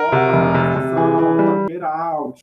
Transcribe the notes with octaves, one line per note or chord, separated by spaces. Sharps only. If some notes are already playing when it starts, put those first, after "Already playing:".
Already playing: A#4
C3
F1
C3
C3
E3 G#4
E3
G3